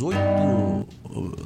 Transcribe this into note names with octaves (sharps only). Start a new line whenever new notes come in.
G2 B3 D#4